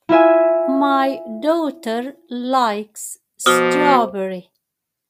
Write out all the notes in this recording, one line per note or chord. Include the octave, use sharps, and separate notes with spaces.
E4 F4 E5 G#5
B2 F3 C5 D6 D#6 F6 G7